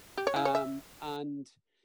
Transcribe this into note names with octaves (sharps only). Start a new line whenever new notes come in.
G4
C#5
E4
C#5
E5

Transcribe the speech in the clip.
um, and